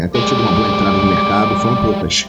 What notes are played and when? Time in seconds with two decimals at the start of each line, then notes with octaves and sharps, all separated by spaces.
0.15 G3 G#3 D6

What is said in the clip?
até tido uma boa entrada no mercado, foram poucas.